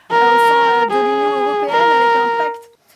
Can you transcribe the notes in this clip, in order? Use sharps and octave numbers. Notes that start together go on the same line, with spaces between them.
A#4
G#4
A#4